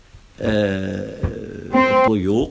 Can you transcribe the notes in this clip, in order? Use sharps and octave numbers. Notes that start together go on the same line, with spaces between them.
C4